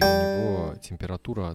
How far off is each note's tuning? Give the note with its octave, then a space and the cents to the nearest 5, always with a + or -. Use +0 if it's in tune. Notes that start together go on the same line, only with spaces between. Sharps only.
G3 +0 G5 +0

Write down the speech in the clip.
и у него температура